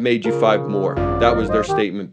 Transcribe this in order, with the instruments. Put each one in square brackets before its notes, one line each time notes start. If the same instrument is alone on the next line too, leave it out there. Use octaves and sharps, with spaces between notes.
[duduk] C#3 [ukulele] F4 A#4
[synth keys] G#1 F#2 [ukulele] F4 [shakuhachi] D5
[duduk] A#4
[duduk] C5 [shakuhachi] D#5
[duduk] D#3 [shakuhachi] G4